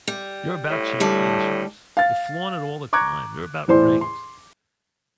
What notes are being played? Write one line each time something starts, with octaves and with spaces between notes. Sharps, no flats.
G3
A2
D2 G3 A5
F5 A6
A#5 C#6 D6 F#6 G#6
E2 A2 C5 D5 C6
C6